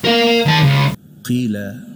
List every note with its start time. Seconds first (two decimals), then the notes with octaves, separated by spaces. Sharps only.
0.05 A#4 F5
0.46 D#3 A5
0.63 C#2